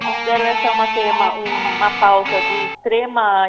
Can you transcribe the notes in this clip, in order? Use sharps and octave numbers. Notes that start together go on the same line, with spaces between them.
A#3
A3
B3 A#4
C#4 A4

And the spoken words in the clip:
considero essa uma, tema, uma pauta de extrema